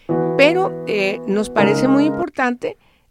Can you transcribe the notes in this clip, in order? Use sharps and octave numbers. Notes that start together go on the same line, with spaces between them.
E3 B3 F#4
C#3 G#3 D#4 A#4